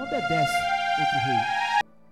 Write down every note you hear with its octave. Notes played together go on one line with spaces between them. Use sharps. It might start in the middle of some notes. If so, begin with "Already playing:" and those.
Already playing: F5
G5
G#5
A#5